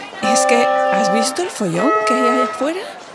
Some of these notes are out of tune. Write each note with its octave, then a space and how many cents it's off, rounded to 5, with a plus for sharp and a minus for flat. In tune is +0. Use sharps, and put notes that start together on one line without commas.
C4 +0 D5 +10
A4 -45 E5 -35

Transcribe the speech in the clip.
Es que, ¿has visto el follón que hay ahí afuera?